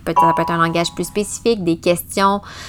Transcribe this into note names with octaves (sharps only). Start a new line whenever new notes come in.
G#5 B5 C#6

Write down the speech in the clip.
Ça peut être un langage plus spécifique, des questions,